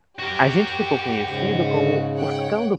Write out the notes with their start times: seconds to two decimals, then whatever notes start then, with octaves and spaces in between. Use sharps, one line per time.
0.19 F#4 G4 A#4
1.24 G#2 C#3
2.15 C#5 F#5 G5